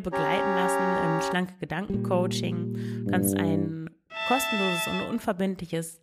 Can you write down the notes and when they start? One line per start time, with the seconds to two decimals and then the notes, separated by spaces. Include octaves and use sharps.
0.12 C#4 G4 C#5 A#5
1.90 A#2 G3
3.06 G2
4.13 E5 A5